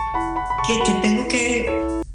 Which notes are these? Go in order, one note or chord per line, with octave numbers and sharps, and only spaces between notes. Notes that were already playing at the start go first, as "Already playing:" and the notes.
Already playing: A5 C#6
E4 F#5 B5
F#5 B5
B5
A5 C#6
F#4 F#5 B5
E4
E4 A4 C#5